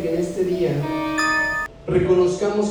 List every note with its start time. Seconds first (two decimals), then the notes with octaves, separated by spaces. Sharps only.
0.81 D#4 D5
1.18 D#6 A6